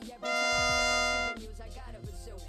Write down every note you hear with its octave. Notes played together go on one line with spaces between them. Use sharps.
B3 D#5 F5